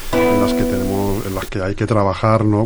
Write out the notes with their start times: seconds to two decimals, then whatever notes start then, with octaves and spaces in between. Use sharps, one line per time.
0.13 B3 E4